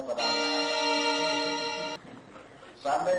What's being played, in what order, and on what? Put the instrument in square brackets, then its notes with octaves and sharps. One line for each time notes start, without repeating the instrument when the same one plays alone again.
[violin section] D4 A#4 D#5 F6 B6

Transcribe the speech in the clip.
padahal nggak ada. Sampai